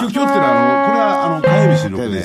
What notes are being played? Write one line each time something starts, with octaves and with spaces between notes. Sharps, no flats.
C#4
D#3 C5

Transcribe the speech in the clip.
いや今日、っていうのは、あの、これは、あの、火曜日収録で。